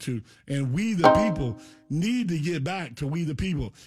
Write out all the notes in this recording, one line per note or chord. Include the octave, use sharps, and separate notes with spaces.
C4 D#4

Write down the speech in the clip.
to. And we, the people, need to get back to we, the people.